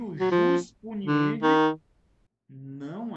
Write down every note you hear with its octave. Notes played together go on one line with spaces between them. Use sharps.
F#3
F3
D3
D#3